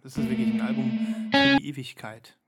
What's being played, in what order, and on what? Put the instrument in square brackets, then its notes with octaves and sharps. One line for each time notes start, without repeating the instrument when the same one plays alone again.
[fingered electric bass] A3 A#3
[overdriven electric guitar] C#4